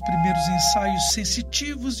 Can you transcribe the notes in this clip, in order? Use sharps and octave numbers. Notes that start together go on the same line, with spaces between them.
F5 G#5